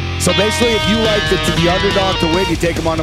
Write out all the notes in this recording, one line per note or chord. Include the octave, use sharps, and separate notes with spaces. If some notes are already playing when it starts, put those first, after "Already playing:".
D#4
D#3
E3
A#4